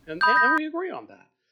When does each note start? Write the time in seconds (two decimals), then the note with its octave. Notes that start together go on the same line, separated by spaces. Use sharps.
0.21 B5 D#6 G6
0.36 G6 A#6